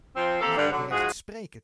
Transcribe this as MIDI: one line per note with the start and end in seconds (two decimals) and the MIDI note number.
0.16 0.39 53
0.16 0.39 60
0.41 0.56 58
0.41 0.56 60
0.41 0.56 67
0.41 0.56 69
0.57 0.67 43
0.57 0.67 50
0.71 0.85 50
0.71 0.85 54
0.90 1.09 44
0.90 1.09 53
0.90 1.09 56
0.90 1.09 66
0.90 1.09 68